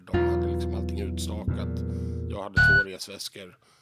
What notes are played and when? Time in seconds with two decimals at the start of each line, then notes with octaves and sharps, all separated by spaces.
0.13 B1 E2 F4
1.48 E2 A#2
2.57 D1 F#6